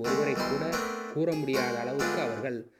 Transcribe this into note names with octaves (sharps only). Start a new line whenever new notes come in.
D3 D#3 G#3 A3 D#4
B1 E3 G3 D#4 C6
A3 B3 C4 D4 A#4
G#4
G#3 F#4 A#4 C5
D3 G#3 B3 C4 D4 F4